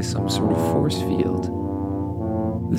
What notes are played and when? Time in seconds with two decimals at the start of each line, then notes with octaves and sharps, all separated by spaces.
0.13 G2
0.46 E2
0.81 F#2
1.49 G2
2.18 A2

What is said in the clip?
some sort of force field. The